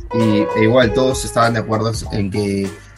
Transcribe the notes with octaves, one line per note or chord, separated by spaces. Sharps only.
B4
C#5
B4
C#5
B4
G#4